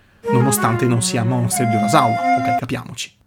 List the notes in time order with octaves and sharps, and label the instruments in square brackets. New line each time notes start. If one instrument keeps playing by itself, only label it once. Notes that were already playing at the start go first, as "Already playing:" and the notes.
[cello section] G#3 [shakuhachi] A#4
[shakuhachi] G#4
F#4
F4
[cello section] F#3
[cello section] G#3 [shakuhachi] F#5
[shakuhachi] F5
[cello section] C4